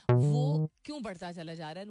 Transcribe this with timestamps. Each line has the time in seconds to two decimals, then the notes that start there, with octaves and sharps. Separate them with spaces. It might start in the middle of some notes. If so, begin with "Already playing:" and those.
0.09 B2
0.23 D3
0.52 D#3